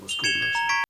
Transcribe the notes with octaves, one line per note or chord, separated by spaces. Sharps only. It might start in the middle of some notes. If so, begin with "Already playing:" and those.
F7 G7
G#6 C#7 E7 F7 G7
G#6
A#5
C#6 G#6 B6 D7